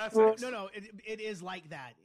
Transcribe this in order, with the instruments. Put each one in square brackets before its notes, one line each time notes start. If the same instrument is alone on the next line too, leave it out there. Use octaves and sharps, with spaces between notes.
[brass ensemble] A3